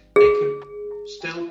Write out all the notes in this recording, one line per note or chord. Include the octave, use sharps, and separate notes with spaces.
G#4